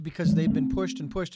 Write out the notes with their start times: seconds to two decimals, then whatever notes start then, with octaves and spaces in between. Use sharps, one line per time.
0.25 E3 F#3 G#3
0.47 A3 C4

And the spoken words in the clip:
because they've been pushed and pushed